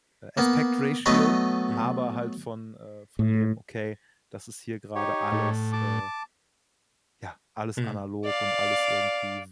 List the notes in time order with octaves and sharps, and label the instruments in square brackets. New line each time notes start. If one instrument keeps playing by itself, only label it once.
[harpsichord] A#3 B3
F#3 A3 B3 B4 D#5
[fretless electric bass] A2
[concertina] D#4 G4 C#5
[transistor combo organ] A2
[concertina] A5 D6
[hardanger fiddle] D5 F5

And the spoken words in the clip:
äh, Aspect Ratio, Mhm. aber halt von, äh, von dem, okay, das ist hier gerade alles, äh, ja, alles Mhm. analog und alles irgendwie